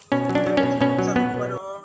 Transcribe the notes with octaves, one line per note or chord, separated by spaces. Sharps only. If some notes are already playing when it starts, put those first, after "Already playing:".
B2 C#4
F#3
D4
F#3
C#4
B2
B2 C#4
F#3
B2 B3
B2